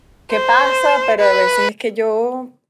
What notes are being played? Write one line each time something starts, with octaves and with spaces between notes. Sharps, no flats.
C5
B4